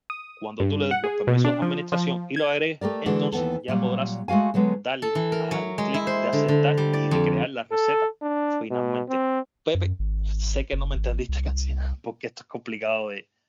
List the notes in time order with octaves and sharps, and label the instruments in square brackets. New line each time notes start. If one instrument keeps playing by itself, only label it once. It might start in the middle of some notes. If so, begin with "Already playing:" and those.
[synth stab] D#6
G2
F#5
G#4
B2
D4
F3
F3
G#6
[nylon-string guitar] A3 G4 A#4 D5
D3 E3 G#3 D4 F#4
D#2 E3 B3 A4
A#2 F#3 G3
G#3 A3 F#4 F5 G#5
D3 F#3 G#3 B3
[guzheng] A4
E3
A#4
F#3
G#3
E4
C5
D3
D3
G3
D5
F2
[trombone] A4
D4
B2
C4
[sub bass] F#2
G#1
F#1
G#1
C2